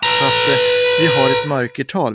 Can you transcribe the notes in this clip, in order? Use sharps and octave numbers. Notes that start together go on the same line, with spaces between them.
B4 A#5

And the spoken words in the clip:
Så att eh, vi har ett mörkertal.